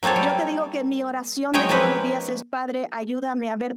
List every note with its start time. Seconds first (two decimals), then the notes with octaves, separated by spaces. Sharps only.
0.03 F#3 A#3 C4 A4 C#5
0.16 G3
1.54 F#3 G#3 C#5 D#5 G5
1.69 F3 G#3 A#3 C#4 B4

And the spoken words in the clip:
Yo te digo que mi oración de todos los días es, Padre, ayúdame a ver